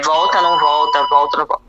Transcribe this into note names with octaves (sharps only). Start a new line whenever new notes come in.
B5